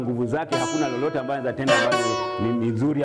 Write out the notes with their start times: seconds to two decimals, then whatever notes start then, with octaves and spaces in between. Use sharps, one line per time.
0.52 E4
1.67 A#2 C4 D5
1.92 F#4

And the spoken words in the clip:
nguvu zake hakuna lolote ambayo anaweza tenda ambayo ni, nzuri